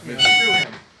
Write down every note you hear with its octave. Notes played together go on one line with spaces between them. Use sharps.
F#5